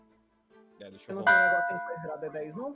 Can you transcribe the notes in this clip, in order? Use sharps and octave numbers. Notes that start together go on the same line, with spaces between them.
F5 B5 F#6 G6